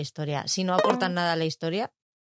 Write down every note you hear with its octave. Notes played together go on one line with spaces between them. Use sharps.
D#5
C5
B3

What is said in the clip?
historia. Si no aportan nada a la historia,